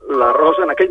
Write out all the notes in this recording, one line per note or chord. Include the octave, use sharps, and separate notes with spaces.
C#6
C#5
D5